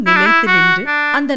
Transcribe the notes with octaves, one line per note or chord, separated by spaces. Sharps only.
E4
D4
E4
F#4
D4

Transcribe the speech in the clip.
நிலைத்து நின்று அந்த